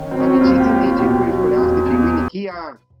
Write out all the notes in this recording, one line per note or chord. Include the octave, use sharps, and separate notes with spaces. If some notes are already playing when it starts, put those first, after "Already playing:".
Already playing: D#3 C#4
F#3 C4
C#4
C4
D#2 F4
G4
D#2
F4
B2 G4
F#3
E2
E2